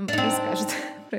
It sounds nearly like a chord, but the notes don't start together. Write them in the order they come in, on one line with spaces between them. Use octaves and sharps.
D4 D#4 C4